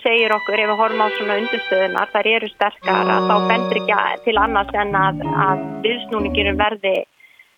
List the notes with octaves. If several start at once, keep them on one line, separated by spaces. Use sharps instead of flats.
B5
G4 B4
G5
F#3 A#4 C#5 D5 D#6
B1 C#4 G5
D#3 A#3 D4
D3 C#4 E4 G#4 A#5 D#6
G#3 C#4 C#5 E5 F#5
D#2 B3 D4 C#5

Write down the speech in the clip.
segir okkur ef við horfum á svona undirstöðunar, þar eru sterkar að þá bendur ekki til annars en að, að viðsnúningirum verði